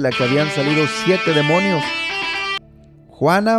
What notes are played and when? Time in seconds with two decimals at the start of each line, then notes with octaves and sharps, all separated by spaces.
0.12 A3
0.21 G3
0.39 G3
0.69 A3
1.26 D4
1.83 E4
2.11 G4
2.23 E4
2.35 G4